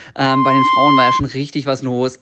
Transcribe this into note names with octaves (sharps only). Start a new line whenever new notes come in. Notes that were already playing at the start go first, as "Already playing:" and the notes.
C6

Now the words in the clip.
Ähm, bei den Frauen war ja schon richtig was los.